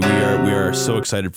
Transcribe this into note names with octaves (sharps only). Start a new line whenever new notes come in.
C3 F#3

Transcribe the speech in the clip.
we are we are so excited